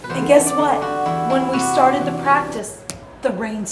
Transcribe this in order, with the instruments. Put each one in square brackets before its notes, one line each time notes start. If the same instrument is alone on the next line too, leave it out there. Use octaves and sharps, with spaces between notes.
[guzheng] B4
E2 C5
C4
D5
D3
G3 F#4
E2 E4
C4 E4
C3 F#4
D4
E3
G3